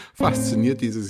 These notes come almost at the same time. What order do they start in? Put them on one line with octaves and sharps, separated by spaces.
C#4 A2 C4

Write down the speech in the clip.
fasziniert dieses